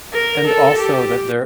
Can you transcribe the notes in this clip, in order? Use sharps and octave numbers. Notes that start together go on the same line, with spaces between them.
A#4
A4
G4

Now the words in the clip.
And also that there.